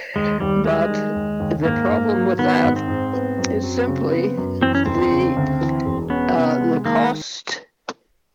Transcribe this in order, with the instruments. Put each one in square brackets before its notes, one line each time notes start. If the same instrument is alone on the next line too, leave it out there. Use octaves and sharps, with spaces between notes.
[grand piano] D#2 [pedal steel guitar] G#3
[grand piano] D#2 [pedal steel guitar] G3
[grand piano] G3 [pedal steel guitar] G#3
[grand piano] D#3
D#2
D#2
[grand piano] G#2 [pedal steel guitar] A#3
[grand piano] G#2
F#3
[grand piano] D#3 [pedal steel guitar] B3
[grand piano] G#2
[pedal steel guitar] C4
[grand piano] G#2
B3
F#2
F#3
C#3
B3
F#2
[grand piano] E3 [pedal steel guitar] C4
[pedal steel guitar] C#4
[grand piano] E1 [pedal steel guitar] C4
[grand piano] C#3
D2
E3
E1
[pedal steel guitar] B3 [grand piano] C#4
[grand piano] C3
G#3
[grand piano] D#3 [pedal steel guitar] A#3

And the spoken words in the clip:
But the problem with that is simply the uh, the cost,